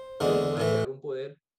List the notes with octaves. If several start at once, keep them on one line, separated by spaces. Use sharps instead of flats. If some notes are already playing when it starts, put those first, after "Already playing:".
Already playing: C5
E2 D3 G#3
A2 E3 A3